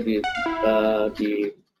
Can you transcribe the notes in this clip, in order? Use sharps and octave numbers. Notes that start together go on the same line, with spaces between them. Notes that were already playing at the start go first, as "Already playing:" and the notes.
F#5
F5
E4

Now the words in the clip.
di, uh, di